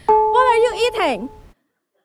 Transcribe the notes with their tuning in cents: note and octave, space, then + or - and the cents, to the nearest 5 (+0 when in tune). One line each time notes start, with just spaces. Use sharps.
A4 -40 A5 -25